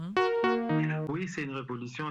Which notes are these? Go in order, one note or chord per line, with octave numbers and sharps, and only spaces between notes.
F#4 A#4
A#3 F#4
D#3 D#4